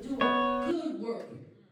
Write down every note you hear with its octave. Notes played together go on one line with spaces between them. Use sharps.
B3 C#5